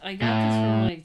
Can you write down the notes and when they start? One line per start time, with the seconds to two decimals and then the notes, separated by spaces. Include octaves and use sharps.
0.22 A#2
0.29 A2